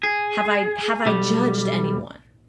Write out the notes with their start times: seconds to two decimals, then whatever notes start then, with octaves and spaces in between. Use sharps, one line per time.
0.03 G#4
1.06 B1 G3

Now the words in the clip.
have I have I judged anyone?